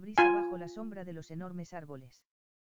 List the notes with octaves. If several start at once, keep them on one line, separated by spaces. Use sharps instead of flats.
F4 G#5